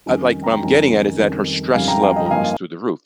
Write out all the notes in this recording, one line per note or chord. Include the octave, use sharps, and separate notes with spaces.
F2 D#3 G3 C#4
G5 A#5
F2 D#3 G3 C#4
F2 D#3 G3 C#4
F2 D#3 G3 C#4 F5 G#5
G5 A#5
F5 G#5
D#5 G5
A#5
G2 F3 A#3 D#4 F5 G#5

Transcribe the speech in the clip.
like what I'm getting at is that her stress level is through the roof.